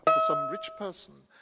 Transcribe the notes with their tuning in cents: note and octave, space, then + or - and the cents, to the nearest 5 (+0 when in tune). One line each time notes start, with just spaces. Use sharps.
E5 -40